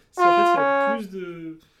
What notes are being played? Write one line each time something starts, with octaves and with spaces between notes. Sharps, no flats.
F4
C#4